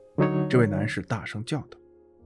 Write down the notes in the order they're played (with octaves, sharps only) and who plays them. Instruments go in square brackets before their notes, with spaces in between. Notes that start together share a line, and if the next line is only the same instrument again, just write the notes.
[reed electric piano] D3 F#3 D#4 C#5